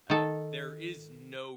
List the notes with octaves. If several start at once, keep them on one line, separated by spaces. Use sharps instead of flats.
D#3 A4